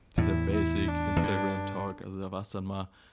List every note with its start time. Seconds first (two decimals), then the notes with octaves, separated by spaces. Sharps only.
0.18 E2 A2 E4
0.53 E4
0.88 D4
1.16 E2
1.23 G2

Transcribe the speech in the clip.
dieser Basic Instagram-Talk, also da war es dann mal